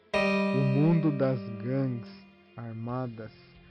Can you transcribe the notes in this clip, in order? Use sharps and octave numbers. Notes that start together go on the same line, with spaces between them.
G3 D#5